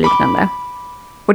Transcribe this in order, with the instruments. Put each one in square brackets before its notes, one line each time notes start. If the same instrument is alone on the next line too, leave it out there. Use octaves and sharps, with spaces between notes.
[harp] B5 D6